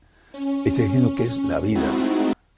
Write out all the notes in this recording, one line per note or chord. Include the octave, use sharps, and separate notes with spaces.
C#4
G#3 A3 C4 D#4 E4 F#4